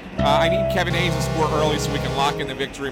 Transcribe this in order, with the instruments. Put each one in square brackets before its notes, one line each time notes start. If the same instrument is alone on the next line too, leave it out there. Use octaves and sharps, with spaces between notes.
[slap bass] C2 [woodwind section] G3 E5
[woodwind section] C3 [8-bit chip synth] D#3 E3
[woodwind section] G#2